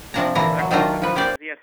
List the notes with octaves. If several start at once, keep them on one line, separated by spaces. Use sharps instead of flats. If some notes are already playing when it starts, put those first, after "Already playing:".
C3 F3 D4 A5 A#5
A#2 D3 E3 D4 E4 A#5
F#3
D#3 F#3 A3 D4 F4 A#5
F3 B4
A#3 G4 C5 D5 G5